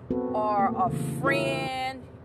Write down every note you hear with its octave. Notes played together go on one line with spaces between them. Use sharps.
B3 C4 F#4 A4 B4
A3 A#3 A4
C#3 E3
D4 E4 F4 G4 A#4 E5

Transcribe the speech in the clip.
or a friend,